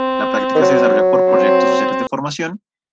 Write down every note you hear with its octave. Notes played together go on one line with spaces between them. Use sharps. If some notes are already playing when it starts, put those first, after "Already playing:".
Already playing: C4
D#3
F#3
C4